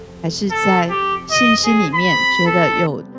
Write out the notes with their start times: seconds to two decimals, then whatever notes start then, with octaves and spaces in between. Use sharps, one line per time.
0.51 A4
0.90 G4
1.31 D#5
1.65 G#4
1.95 B5
2.46 A4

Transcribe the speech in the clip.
还是在信心里面觉得有